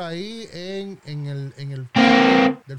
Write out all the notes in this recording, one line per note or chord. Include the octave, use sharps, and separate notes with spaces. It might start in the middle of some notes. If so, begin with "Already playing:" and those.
A#3 C4